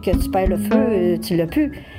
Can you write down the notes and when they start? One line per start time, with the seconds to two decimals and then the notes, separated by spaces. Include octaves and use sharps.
0.13 C4
0.20 C#4
0.46 G#3
0.71 A3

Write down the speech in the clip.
que tu perds le feu, euh, tu l'as plus.